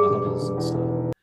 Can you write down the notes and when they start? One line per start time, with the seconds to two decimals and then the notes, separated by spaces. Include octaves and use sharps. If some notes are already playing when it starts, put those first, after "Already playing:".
Already playing: G3 G#4
0.09 E1
0.26 E1
0.42 E1
0.57 E2
0.74 E1
0.89 D#3